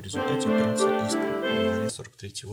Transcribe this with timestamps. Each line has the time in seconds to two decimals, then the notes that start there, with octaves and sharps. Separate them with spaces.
0.13 D3 C4 A4 C5
0.45 A3 D4 C5
0.78 A3 D4 G4
1.10 D3 G3 E4
1.43 A3 C4 A4 C5